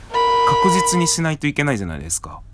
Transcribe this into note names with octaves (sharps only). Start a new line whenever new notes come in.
A#4 B5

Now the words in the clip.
確実にしないといけないじゃないですか。